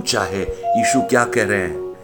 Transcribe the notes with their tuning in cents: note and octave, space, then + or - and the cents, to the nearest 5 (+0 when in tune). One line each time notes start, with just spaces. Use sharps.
A#4 +40
F5 -25
F#4 -15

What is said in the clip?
चाहे, यीशु क्या कह रहे हैं?